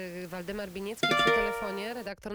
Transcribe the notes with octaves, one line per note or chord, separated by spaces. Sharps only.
F5
D5
F5
A#4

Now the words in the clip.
Y, Waldemar Biniecki przy telefonie, redaktor